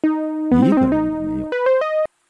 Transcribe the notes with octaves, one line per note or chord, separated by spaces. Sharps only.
D#4
B3
C4
D#4
C4
D#4
B4
C5
D#5